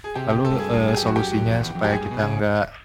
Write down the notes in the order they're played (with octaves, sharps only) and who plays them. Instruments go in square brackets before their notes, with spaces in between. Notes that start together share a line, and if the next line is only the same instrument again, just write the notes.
[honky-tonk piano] G#4
[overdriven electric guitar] C3 [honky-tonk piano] G4
[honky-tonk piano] G4
A4
[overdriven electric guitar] G#2
[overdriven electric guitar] G2 [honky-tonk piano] G#4
[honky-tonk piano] G#4
G#4
G4
[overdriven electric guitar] F#2 [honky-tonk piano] F#4
[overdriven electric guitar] F#2 [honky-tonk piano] G4
[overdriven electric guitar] F#2
F2
E2
F2
[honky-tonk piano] G4
[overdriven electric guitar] F#2 [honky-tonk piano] G#4
[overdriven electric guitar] G2
B2
[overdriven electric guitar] C#3 [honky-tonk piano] G#4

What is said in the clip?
Lalu eh, solusinya supaya kita nggak